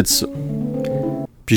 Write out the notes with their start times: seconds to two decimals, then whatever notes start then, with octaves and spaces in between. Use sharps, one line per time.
0.10 C#4
0.35 D3
0.49 A3
0.61 B3
0.74 C4
0.91 C#3
1.03 E4